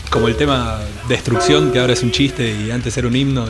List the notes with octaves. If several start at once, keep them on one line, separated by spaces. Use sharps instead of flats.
E4 G#4 A4 C#5
E4 F#4 C#5 F5 C6 E6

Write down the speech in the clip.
Como el tema Destrucción, que ahora es un chiste y antes era un himno.